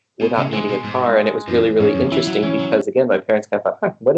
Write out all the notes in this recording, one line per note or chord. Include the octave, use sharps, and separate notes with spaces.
B2 G#3
C#3
E3 G#3
B2
G#2
G#3
F#2 E3
G#2 C#4
F#2
E3 E4
F#3
E3 C#4
F#3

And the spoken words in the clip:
without needing a car. And it was really, really interesting because again, my parents kind of thought, huh, what